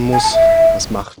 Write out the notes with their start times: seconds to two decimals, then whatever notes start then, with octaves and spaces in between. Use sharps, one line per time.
0.13 G#5
0.23 A5
0.33 E5